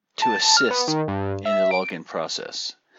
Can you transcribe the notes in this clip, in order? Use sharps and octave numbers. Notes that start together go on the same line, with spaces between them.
A5
F6
B3
D#3
G2
E5
D7